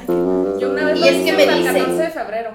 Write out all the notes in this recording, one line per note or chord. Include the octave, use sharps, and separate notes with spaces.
F2
F#2
G2
G2
F#2
F2
F#2
G2
F2
F#2
F2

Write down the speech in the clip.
Ay, qué nice. Yo una vez Y lo es hice que me hasta el dice- 14 de febrero.